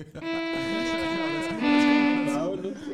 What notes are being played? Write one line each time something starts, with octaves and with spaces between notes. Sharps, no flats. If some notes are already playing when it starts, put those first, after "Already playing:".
E4
B3 D4